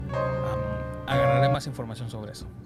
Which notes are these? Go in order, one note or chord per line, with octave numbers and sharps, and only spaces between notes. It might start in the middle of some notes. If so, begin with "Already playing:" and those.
Already playing: C3 F#3 C#4
C#5
C5 D#5
C3 F#3 C#4 C#5 F5